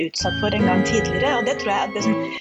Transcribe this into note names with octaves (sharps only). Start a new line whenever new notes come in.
E2 A2 C#4 G6
G2 D#3 E3 A#3 B3 C#4 G#4 B6
A1 E2 C#3
C4
C#6
E3 G4 C#5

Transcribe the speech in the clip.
utsatt for en gang tidligere. og Det tror jeg det, som,